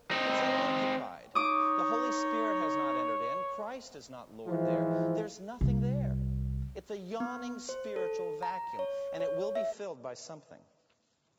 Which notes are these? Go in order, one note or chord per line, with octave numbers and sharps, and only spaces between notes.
C4 D#4
D#4 C#5 D6 D#6
G#2 E3 F3
C2
B3
C5
A4
A#5
C#5
C#5
E5